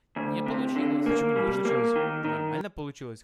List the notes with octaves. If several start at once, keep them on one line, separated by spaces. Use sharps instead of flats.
D2
C3
D3
A#3
G3
A#3
D#3
D#3